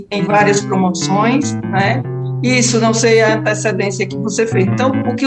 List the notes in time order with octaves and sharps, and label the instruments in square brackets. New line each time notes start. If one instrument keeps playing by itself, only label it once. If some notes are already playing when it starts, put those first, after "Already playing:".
[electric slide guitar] E3
D#3
[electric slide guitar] D3 [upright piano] G#3
[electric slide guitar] C#3
C3
[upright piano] E3
[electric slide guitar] D3
[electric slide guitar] C#3 [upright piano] A#3
[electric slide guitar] A2
[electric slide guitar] A2 [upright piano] F3
[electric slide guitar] C3
B2
[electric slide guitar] C3 [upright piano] F#4
[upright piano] G#3
A#3
D#4
F#3
C#3
[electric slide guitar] B2 [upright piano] G#3
[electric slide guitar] A#2
A2
[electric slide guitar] A2 [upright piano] C#4
[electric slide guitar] A2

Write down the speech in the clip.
tem várias promoções, né? Isso, não sei a antecedência que você fez. Então, o que